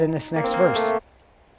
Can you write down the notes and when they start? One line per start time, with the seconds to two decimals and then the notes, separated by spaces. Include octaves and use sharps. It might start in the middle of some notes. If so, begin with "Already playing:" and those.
Already playing: D#4
0.36 A#3
0.44 C4
0.53 A#3
0.76 A3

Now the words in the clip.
in this next verse.